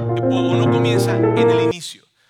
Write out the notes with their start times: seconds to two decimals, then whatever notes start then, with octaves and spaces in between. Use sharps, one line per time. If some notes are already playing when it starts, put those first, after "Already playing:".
Already playing: A#2
0.09 F4
0.23 C4
0.37 F4
0.52 A#2
0.66 A#2
0.80 A#2
0.95 G3
1.08 E4
1.23 A4
1.37 A#3
1.51 E4